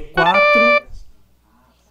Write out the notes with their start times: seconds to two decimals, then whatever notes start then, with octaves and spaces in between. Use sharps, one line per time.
0.17 F#4
0.26 A5
0.34 D5